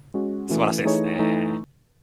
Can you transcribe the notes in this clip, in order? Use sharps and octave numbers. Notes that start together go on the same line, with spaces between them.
G#3 C#4 F#4
E3 A3 C#4 F#4
E3 A3 D#4 G#4 C#5
E3 A3 D#4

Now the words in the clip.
素晴らしいですね。